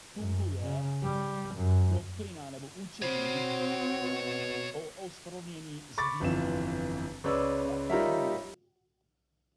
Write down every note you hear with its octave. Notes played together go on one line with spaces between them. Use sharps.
F#2
C#3
G3
F#2
C4 F#4 C5 C#5 B5
B2
B5 C#6 D6 A6
G1 F2 E3 F4 E7
C#2 B4 C#5 D5 E6
G3 D#4 F4 A#4 C#5 E5